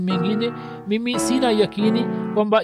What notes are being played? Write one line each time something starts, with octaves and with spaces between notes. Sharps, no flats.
B2 D#3 A#3 A#4 E6
D2 E4 C#5 B5 E6
C3 D#3 F#3 A3